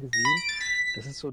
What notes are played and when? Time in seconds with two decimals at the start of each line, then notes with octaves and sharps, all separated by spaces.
0.13 A#6
0.25 B5
0.37 D7
0.49 A6
0.61 B6